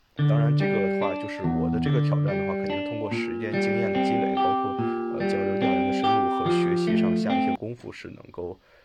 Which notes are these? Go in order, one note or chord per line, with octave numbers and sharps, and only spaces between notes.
D3
G3
D4
E2
D3
G3
D4
A#2
G3
C4
G4
A#2
G3
C4
G4
F3
A3
C4